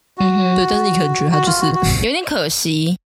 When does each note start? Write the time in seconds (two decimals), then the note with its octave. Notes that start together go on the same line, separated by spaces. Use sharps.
0.18 F#4
1.32 F#4
1.46 F4
1.61 F#4
1.74 F#4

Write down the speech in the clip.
嗯哼，对，但是你可能觉得他就是有点可惜。